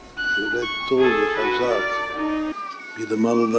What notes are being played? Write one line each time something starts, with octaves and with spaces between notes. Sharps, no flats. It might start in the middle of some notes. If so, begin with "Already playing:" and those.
F#6
C#6
G#4 A4
F#4 B4
D5
D#4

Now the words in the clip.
יורד טוב וחזק, מלמעלה